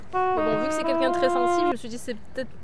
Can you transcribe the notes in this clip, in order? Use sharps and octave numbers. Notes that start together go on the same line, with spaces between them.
F#4
D#4
E4
F4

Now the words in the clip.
Mais bon, vu que c'est quelqu'un de très sensible, je me suis dit c'est peut-être